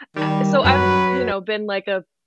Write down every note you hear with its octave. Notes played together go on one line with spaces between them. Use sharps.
D#3 G3
F#2 F#3 B4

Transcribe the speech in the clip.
so I've you know been like a